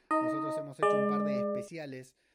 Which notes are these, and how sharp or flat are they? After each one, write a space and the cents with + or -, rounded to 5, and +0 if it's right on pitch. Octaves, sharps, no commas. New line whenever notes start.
D#4 +25 D#5 +0 A#5 -30
G#3 -5 D5 +25